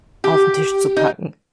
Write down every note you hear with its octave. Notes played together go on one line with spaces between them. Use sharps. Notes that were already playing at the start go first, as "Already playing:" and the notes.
G4
D#4